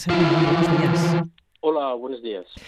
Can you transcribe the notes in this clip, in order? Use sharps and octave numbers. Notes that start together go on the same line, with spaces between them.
E3 F3